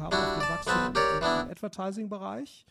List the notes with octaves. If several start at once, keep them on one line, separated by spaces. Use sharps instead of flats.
G3 D4 E4 F#4
D5 A5
B1 B3 C4 B4 A5
G4 A#4 C#5 D5
E3 B3 D4 E4